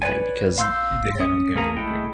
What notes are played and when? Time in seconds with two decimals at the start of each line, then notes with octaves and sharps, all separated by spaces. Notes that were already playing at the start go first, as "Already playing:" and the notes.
0.02 B4 C#5 D5 G#5
0.58 F5 C6 E6 G6
1.20 C#4 D#6
1.55 A3 A#3 G#4 A#5
1.77 G#3 A3 E4 G5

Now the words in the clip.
thing because They haven't given you a green